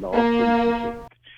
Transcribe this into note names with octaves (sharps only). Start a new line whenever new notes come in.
A#3